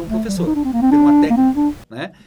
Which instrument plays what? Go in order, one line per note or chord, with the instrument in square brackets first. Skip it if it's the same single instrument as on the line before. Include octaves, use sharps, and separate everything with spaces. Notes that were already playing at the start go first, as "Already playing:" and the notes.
[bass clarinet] A3
G3
F3
D#4
D4
C4
A#3
C4
D4
A#3
C4
D4